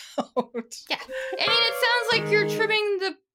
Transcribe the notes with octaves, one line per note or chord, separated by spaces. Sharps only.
C5
B4 C#5 D5 F5
D#3 G#3 G#4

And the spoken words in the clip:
about. Yeah, I mean, it sounds like you're trimming the